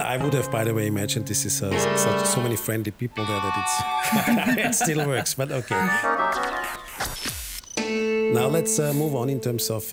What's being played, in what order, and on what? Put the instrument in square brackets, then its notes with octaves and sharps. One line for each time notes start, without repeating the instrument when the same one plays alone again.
[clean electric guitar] C#3 C5
[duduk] G3 [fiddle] A3 [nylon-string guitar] G#4 A#4
[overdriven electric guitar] F#4 [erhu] A5 [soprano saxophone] D6
[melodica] G#4 A#4 F#5
D5
A#3 C#4 D#4
F#3 D#4 G4 E5
B3 C#4 F#4
F4 D#5
[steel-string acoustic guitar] A3 A4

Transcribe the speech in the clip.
I would have, by the way, imagined this is uh, such so many friendly people there that it's it still works. But okay. Now let's uh, move on in terms of